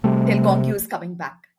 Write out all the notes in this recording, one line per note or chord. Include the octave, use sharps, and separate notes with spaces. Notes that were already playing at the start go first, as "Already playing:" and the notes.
C3 G3 A3